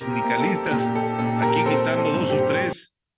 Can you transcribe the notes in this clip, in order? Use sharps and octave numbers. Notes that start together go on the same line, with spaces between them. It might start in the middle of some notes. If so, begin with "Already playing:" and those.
Already playing: F2 C3 G4 A#4
A#3
A4
A#2 G4
A4
A#2 A4
G4 A#4
C4 A4 C5
A4
G2
G4